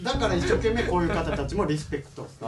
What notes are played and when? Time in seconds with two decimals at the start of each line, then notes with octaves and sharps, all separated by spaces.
0.14 F#1 C#2 B2 C#4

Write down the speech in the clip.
だから一生懸命こういう方たちもリスペクトする。